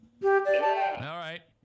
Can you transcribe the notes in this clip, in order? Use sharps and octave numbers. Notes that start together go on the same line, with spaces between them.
G4
D5
A5
G5